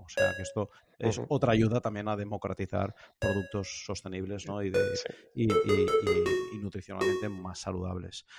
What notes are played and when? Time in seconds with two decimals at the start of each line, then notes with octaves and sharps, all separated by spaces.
0.17 C#5
3.22 C#5
4.74 B4
5.50 A4
5.69 G#4
5.88 A4
6.07 G#4
6.26 F#4
7.01 F#4